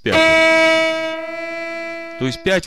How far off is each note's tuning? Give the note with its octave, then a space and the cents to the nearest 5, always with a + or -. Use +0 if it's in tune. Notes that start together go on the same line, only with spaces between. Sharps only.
E4 -35
E4 +20